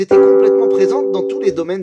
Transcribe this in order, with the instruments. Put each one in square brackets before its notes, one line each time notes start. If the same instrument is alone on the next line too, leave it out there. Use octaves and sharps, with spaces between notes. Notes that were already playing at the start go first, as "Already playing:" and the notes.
[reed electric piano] C#4 G4 B4